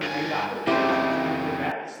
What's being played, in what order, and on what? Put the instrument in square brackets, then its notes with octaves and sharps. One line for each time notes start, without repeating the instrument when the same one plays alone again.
[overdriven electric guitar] G2 G#5
[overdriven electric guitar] F2 C#3 [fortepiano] E4 [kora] G4 C5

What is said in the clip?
when they die, or do they have to become good Baptists